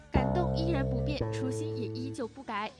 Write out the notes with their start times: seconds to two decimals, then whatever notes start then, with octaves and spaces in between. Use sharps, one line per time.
0.15 C2
1.20 A2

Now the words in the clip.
感动依然不变，初心也依旧不改。